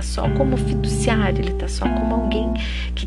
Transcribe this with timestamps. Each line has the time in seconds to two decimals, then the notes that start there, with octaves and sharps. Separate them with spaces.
0.24 A2 C#3 G#3 G4
1.85 A3 B3 F4 G#5